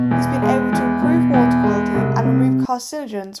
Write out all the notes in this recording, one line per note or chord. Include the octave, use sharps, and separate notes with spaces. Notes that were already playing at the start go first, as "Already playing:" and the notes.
Already playing: B2
E2
G#3
E2
B2
E2
G#3
C2
C3